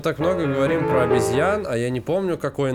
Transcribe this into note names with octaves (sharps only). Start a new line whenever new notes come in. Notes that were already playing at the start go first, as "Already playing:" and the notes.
F2 C#5
C#3
E3 B4
A4
F2
G#4
F2 G4
F2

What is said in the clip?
так много говорим про обезьян, а я не помню, какой